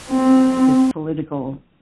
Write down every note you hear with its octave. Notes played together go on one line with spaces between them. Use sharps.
C4